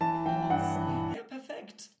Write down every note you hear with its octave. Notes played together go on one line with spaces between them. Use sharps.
E3 A5
E3 G5
G2 F#5
E3